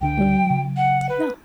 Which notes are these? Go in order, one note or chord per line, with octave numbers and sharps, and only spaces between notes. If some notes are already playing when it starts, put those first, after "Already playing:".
C#2 D3 D4 G5
C#3 F#3
F#5
B4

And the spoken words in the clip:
und ja,